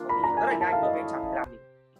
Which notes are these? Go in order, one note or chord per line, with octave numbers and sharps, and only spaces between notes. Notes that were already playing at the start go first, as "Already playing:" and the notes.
Already playing: A#3 D4 F4
A#4 B5
A#5
D4
G#5
E4
A5
A4 F5
D#5
C#5
E4